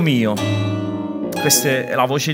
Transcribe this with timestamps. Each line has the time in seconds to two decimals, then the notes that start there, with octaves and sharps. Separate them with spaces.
0.12 F#2
0.37 G#2 D4 E5
1.22 A#1
1.36 G#5
1.54 B2